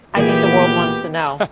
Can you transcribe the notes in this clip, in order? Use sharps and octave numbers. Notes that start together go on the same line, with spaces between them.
A#2 E3 A#3 B3 G4 G#4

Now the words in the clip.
I think the world wants to know.